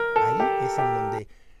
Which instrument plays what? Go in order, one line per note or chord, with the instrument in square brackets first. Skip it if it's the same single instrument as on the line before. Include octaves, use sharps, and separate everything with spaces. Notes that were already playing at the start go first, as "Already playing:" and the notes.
Already playing: [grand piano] A#4
A4
G4
G4